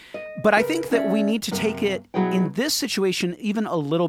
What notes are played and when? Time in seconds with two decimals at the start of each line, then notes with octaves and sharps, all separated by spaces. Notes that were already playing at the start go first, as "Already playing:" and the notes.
0.14 D#5
0.57 C#3 A#4 B4
0.90 D2 C#4 D5 E5
1.51 F#2 C3 A#3
2.14 B2 F#3 E4 G#4 C#5 G5